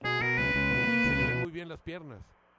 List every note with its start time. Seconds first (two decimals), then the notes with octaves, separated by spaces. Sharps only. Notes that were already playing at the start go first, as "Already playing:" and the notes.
0.04 B2 G#4
0.21 B2 A#4
0.38 C#2 B4
0.54 C#2
0.71 B2
0.87 A#3
1.04 C#2
1.21 B2